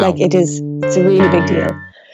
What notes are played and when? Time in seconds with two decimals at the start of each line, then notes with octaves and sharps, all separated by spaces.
0.12 D3
0.83 C5
1.20 F#2 A6